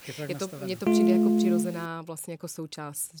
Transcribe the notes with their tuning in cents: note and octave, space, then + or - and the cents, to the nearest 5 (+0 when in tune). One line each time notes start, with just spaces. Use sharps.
A3 -40 F4 +5